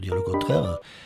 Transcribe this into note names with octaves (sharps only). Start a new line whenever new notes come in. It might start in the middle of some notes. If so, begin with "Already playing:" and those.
A#4
D4 G4 D#5 B5
B4
D5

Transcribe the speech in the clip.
dire le contraire,